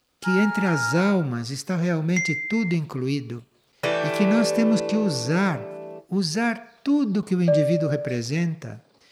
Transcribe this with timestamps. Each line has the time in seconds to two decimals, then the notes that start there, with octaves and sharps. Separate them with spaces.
0.24 G#5 A#5 F6
2.17 C7
3.83 E3 G3 A3 D4
7.48 D5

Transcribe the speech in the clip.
que entre as almas está realmente tudo incluído e que nós temos que usar, usar tudo que o indivíduo representa